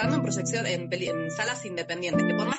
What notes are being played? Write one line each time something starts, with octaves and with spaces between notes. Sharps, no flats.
C3 E3 B3 E5
D5
F3 A3 D4 D5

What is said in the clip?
dando en proyección en, salas independientes, que por más